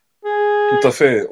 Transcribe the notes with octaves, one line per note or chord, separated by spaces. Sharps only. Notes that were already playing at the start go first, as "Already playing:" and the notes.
G#4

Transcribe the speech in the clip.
Tout à fait.